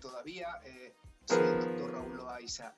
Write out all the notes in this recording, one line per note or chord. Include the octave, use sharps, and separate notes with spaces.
D#3 F3 B3 G#4 A#4 B4